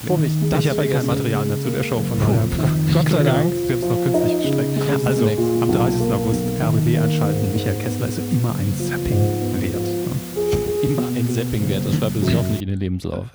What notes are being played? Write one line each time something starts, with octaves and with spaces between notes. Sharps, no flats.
D#3
G#3
G#3
C#3
G#3
A#3
F#1
F2
D#3
F1
F3
F3
F3
D#4
C#3
G#3
G#3
A#2
B1
A#3
B1
D#3
A#3
G#2
G#2
B3
B3
F#1
F3
G#2
B3
F3
F3
G#4
G#4
B2
B2
F#1
F#1
F#2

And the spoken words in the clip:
bevor ich das ich habe ja kein vergesse, Material mehr zu der Show, von daher. Gott sei Dank. Sie haben es noch künstlich gestreckt. Kommen Sie Also, am 30. August RBB einschalten. Michael Kessler ist ja immer ein Zapping wert. Ne? immer ein Zapping wert. Das schreibt er sich hoffentlich in den Lebenslauf.